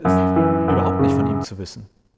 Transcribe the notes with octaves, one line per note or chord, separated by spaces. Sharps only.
F#2
E3
F#2
C#3